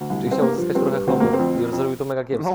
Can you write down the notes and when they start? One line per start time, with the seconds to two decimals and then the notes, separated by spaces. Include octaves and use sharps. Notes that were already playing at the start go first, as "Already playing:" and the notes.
Already playing: D2
0.10 C2
0.26 C2
0.31 C4
0.42 G2 A#3
0.58 F3
0.75 G2 C4
0.92 G2
1.07 D2 C4
1.20 D2 A#3
1.33 C4
1.39 F2
1.56 F3
1.73 F2